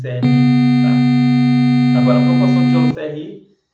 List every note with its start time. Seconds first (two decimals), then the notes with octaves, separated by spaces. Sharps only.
0.23 C#3 B3